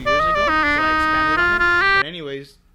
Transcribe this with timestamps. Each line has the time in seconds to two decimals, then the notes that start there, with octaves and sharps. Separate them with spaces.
0.06 D5
0.20 D#5
0.35 D5
0.49 D#4
0.64 D4
0.79 D#4
1.37 F4
1.59 F4
1.82 G4